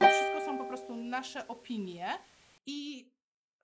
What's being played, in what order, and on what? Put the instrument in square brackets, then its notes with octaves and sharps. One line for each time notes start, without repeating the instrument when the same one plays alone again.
[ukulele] G4 D#5 G5